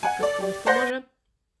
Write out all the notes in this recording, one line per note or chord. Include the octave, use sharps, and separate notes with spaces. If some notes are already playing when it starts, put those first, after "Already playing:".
F#5 G#5
A4 D5
G4 D5
C5 D5 F#5 C6 G6 A#6